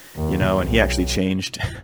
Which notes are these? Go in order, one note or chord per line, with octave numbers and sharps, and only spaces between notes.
D#2
B1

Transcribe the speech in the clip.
you know, and he actually changed